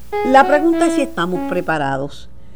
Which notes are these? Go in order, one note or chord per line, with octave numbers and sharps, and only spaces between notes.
G#4
F#4
E4
C#4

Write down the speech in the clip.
La pregunta es si estamos preparados.